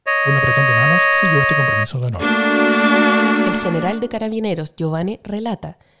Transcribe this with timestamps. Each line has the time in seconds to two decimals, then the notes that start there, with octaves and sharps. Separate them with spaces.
0.07 C#5 D#5
2.19 A3 A#3 D4 F#4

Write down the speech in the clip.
Un apretón de manos selló este compromiso de honor. El general de carabineros Giovanni relata,